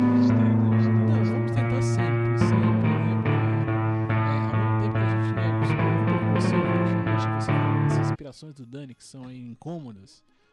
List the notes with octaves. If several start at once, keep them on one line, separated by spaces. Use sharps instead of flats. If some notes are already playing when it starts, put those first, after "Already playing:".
Already playing: A2 B3
A2
A#2
A#2
A#2
A#2
A2 F3
E3
F3
A2 D#3
A2 D3
A2
A2
A2
A2
A2
D3
D#3
A2 E3
F3
A2
F3
F#3
F3
A2
A2
A2 D3
A2